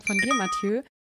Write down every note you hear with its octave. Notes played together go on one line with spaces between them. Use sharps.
D7
A#6
D#6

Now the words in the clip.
von dir, Mathieu.